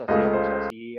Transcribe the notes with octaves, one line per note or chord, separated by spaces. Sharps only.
C#2 C#3 A3 D#5
C5